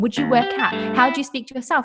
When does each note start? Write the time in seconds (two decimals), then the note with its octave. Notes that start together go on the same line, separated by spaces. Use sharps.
0.18 D#2
0.42 G4
0.59 A5
0.72 G2 A3
0.99 E4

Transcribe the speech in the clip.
Would you work out? How do you speak to yourself?